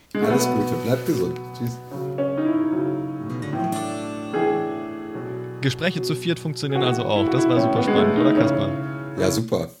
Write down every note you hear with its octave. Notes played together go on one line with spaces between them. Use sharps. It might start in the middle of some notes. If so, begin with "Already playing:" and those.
G#3
A3
B2 F#3 B3
B2 F#3
C#3 F#3
C#4
D#4
E4
C#3 F#3
A2 E3
A2 E3 G#4
B2 F#3
B2 F#3
G#4
A2 E3 F#4
E4
F#4
E4
A2 E3 C#4
B3
G#3
A3
D#4
C#3 E3 C#4
C#3 E3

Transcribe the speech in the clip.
Alles Gute, bleibt gesund. Tschüss. Gespräche zu viert funktionieren also auch. Das war super spannend, oder Kaspar? Ja, super.